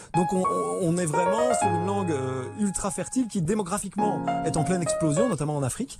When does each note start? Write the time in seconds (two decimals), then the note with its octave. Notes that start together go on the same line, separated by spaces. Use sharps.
0.14 G#5
0.44 C#6
1.14 A#4
1.26 C#5
1.38 D#5
1.50 F5
1.62 G#2 G#3 G#5
3.98 C#3 F3 A#3 G#5
4.27 F5
4.57 F5
4.86 D#5
5.17 C#5